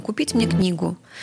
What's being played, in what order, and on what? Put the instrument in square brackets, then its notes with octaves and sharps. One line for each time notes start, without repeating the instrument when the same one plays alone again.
[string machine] F2 E3 A4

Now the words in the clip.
Купить мне книгу,